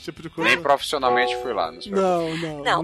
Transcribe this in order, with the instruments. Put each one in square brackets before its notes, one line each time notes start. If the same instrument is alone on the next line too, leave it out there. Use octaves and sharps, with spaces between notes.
[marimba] F#4 B4 F#5 G#5 C#6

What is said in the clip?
Tipo de coisa. nem profissionalmente fui lá. Não, Não, não, Não.